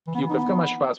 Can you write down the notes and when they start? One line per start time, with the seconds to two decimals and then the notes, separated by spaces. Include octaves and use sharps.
0.07 E3
0.15 B3
0.22 E3
0.29 D#4
0.37 B3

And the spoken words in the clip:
Kiko. Vai ficar mais fácil